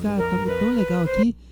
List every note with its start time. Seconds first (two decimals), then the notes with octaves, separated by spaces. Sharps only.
0.17 A#4
0.47 B4
0.77 B4
1.06 C5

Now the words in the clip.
cara. legal, tá legal. tão legal aqui.